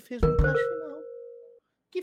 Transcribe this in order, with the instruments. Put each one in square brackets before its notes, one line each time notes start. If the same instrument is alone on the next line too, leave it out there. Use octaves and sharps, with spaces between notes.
[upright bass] D#3 [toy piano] A#4
[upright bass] D3
[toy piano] C5
A#4